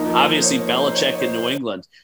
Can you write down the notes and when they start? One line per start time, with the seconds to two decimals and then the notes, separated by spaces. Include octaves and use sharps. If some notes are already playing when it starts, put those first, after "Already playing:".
Already playing: F3 A#3 D#4
0.19 C5
0.44 C#5
0.69 C5
0.95 C#5
1.21 C5